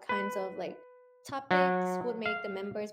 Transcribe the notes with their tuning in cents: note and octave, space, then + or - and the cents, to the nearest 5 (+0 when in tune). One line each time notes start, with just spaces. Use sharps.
B4 +15
F#3 -25
F5 -10